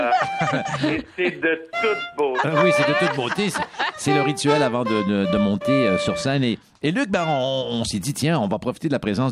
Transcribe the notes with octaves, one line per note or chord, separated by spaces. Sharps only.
G5
F5
D5
G4
A4
C5
D5
D5
F5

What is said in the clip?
Et c'est de toute beauté. Ah oui, c'est de toute beauté. C'est- le rituel avant de, de, de monter euh, sur scène. Et, et Luc, ben, on, on s'est dit, tiens, on va profiter de la présence